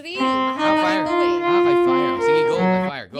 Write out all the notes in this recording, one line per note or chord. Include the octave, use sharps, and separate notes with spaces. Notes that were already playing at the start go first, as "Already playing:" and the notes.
C4
D#4
F4
F4
C4
A#4
F#3